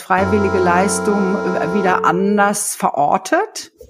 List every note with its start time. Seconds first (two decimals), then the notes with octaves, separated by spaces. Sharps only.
0.18 F#2 F#3 C4 E4 A4 A#4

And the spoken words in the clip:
freiwillige Leistung äh, wieder anders verortet?